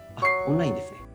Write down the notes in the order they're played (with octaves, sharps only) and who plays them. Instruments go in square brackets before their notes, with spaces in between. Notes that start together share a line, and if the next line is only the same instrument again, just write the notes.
[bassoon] F#3 [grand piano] C#6 C7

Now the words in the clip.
あ、オンラインですね。